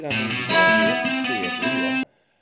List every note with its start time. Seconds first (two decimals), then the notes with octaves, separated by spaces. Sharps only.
0.11 A2
0.30 B2
0.50 F#3 E4
0.68 A3
0.87 B3
1.05 C4
1.25 B3
1.44 B3
1.62 C4 E4